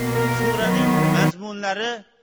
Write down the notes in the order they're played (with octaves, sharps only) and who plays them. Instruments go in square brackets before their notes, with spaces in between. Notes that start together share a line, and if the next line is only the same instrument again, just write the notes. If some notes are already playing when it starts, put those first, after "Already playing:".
Already playing: [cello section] B2 A#3
A#4
D#3 F#3 B3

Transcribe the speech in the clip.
suraning mazmunlari